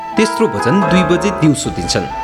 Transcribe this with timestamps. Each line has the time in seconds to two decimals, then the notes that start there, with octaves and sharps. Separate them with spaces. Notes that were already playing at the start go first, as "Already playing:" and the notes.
0.17 E4 A#4
0.57 B3 G#4
0.81 A3 C#4 G#4 C5
1.16 F#3